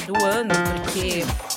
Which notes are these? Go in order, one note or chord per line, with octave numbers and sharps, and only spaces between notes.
A5
F3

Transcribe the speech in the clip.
do ano, porque